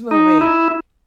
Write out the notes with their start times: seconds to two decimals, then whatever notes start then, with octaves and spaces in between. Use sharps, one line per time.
0.11 D#4
0.41 E4